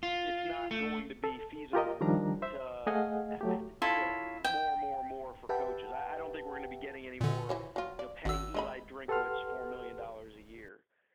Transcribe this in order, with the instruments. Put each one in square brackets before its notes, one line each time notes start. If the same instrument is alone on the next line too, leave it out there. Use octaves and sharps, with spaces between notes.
[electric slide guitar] F4
A3
[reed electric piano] A4
F4 G4 A#4 D#5
D#3 F3 G3 D4 A#5
C5 E5
A3 G#4 D#5 F5 F#5 G#5
F#3 A3 G4
[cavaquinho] E4 F4 A4 C#5
G5
[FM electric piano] G4 B4 E5 F#5 G5 A5
[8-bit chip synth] A#2 D3
[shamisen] E3 C5 C#5
F#3 F4
D5
[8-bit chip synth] G#1 E6 [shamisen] F#4
[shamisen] G#3 D#5 B5
[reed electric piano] G4 A4 B4 F#5 C6 F6